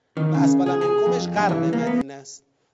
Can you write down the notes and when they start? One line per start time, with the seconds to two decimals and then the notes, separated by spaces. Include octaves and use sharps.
0.17 D#3
0.34 C#3
0.66 G#4
0.81 G#4
1.06 F2
1.36 G2
1.49 E3
1.73 A#3
1.87 B3